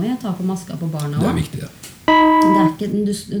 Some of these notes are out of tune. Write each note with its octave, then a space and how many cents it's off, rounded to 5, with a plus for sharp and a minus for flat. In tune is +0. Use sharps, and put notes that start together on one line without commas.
D#4 +15 B5 +0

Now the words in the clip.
Og jeg tar på maska på barna Det er viktig, det. Det er ikke, du,